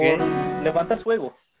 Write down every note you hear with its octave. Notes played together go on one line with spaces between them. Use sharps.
D3 F#3 B3 D#4 F#4 F#5